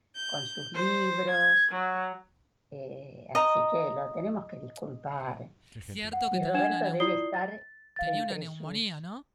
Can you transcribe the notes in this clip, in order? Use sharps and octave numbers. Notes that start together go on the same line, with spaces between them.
G6
C5
G#6
F#3
D#5 A#5
F#5
D4 F#5 G#5 G#6 E7
E4 F4 D5 D#6 C7 G7
A6
F5 A6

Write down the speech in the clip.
con sus libros, eh, así que lo tenemos que disculpar. Cierto que- Y una, Roberto debe estar, tenía una neumonía, sus- ¿no?